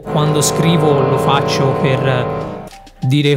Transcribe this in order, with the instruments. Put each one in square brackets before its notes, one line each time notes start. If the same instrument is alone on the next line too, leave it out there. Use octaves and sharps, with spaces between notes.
[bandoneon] G2 B2 D3 D#3 F#3 G#3